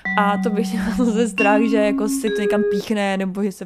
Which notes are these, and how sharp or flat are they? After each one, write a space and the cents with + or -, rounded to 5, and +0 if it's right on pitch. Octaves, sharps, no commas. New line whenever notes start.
F#3 +40
C#4 -30
G#4 -20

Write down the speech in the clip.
a to bych měla ze strach, že jako si to někam píchne nebo že se